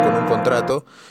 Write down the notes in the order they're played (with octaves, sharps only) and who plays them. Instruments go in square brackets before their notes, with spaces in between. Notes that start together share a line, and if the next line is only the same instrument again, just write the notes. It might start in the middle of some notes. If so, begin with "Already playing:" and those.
Already playing: [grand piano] F1 F2 D#3 A#3 F4 [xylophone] F5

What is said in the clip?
con un contrato